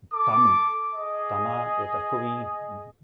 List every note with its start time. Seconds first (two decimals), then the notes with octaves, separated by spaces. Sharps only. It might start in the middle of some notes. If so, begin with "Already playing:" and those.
0.13 A4 D6
0.94 G#4 D#5